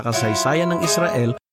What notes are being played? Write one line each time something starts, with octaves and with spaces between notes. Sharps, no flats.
F#3 E4 F4
G#3 A#3 D#4 E5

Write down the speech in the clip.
kasaysayan ng Israel